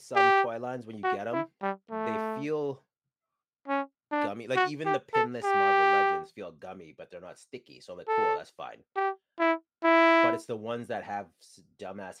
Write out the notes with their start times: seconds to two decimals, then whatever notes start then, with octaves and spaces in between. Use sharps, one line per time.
0.16 G4
1.04 F#4
1.33 E4
1.62 G3
1.91 A3
3.68 C#4
4.12 D4
4.56 F#4
4.85 G4
5.14 A4
5.44 G4
8.08 A4
8.96 G4
9.39 E4
9.84 E4